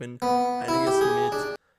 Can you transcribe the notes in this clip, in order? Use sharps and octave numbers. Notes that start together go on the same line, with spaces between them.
B3
E4
G4
G#4
D4